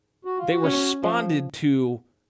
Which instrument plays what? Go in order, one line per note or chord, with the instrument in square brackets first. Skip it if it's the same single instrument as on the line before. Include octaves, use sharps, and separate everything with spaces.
[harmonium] F#4
F4
F#4
[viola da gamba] C#4
F3